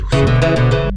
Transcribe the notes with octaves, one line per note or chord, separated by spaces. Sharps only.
C#3 E3
B2 D3
C#3 E3
B2 D3
C#3 E3